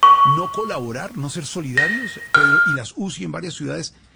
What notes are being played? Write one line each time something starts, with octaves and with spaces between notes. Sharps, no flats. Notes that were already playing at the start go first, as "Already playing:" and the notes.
C#6
A#6
F6